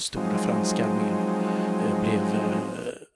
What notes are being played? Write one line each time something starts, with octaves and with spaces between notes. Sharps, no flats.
F3 F#3 G#3 C4 D#4